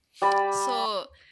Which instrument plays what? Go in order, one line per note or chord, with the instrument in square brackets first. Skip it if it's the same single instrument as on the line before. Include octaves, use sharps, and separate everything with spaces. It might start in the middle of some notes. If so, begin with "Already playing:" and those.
[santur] G3 D5 B5